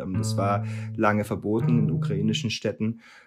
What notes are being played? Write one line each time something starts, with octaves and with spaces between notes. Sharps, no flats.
A2
C3 D#3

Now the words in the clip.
Ähm, das war lange verboten in ukrainischen Städten.